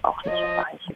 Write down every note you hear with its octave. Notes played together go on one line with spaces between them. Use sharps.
C#5
F3 D#5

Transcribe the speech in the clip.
auch nicht erreichen,